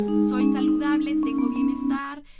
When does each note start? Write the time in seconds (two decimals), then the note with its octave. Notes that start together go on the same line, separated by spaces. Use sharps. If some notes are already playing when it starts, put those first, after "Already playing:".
Already playing: G#3 G#4
0.08 D#4
0.41 C#4
0.58 D#4
1.23 C#4
1.38 B3
1.56 C#4